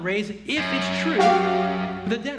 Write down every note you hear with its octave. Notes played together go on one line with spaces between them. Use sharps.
F#2
F#4 G4 F5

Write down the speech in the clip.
raise, if it's true, the dead